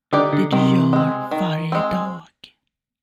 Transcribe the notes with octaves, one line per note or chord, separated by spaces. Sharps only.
D3 D#4 G4 D5
D3
C3 D#3
G#3 C4
D#3
G#3 C4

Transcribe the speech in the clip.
det du gör varje dag.